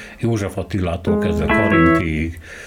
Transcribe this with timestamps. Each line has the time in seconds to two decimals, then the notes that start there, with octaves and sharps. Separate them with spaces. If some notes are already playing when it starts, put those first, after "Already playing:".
1.07 G#3
1.49 A3 E4
1.72 E3 C#5 E5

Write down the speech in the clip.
József Attilától kezdve Karintiig,